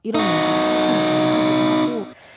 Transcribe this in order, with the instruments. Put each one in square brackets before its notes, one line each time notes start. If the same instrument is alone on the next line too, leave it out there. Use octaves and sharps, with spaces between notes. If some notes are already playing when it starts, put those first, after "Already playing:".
[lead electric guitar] D#4 F#4